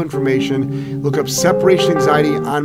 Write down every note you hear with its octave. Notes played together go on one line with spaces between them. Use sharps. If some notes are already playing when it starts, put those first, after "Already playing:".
Already playing: D#3
C#4 G4
G#3
C#3
C#3
C4 G4
G3 C5
G#4
D#3 G4
G4
D#3
G4
G#4
A#3 G4
G4